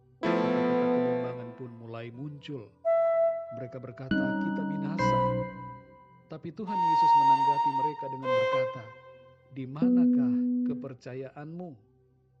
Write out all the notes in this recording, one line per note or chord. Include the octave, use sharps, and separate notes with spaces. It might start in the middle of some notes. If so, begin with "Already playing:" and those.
F3 A3 B3 E4
E5
G3 C4 C#4 D#4 F#6
B1 C5 B5 C7
A#5
C5
B3